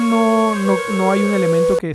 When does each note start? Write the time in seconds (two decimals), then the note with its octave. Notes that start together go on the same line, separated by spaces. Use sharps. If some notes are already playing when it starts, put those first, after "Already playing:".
Already playing: A#4 C#5
0.55 C5
0.63 B4 C#5
0.75 A#4
0.89 A4
1.02 A#4
1.15 B4
1.23 C5
1.32 B4